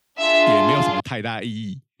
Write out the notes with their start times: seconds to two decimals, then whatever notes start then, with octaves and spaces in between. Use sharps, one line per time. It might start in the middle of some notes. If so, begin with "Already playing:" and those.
0.18 D4 F4 G#4 E5